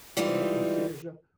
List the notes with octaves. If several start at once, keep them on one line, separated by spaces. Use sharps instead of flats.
E3 G3 G#3 D#4 F4